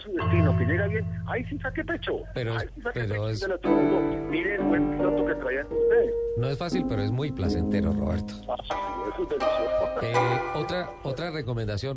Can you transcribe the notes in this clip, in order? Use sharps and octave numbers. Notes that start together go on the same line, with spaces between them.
F#2 A2 E3
D3 G3 E4 A4 B4
F4
D3 G3
D4 A#4
A#4
C4
G#2
G3
C4 D5 D#5
F4 G4 B4